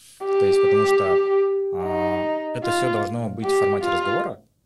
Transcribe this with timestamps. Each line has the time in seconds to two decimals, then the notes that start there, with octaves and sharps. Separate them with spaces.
0.26 G4
1.84 D#4
2.63 F4
3.44 G4
3.82 F4